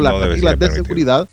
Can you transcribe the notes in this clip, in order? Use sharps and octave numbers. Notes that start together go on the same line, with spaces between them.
C2 G2